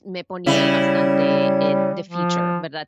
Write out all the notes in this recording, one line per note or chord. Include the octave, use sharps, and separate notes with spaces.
C#3 G3 E4
F3